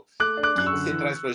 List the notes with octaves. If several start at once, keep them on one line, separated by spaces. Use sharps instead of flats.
A3 D6 F#6
D4
D6 F#6
F#2 F#6
C#6 E6
D3
E3